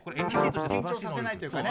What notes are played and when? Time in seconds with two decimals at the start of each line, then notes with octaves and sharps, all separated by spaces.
0.19 F3 A4
0.34 D3 F3 G3 A#3 G4 A#4
0.57 D#3
0.70 G2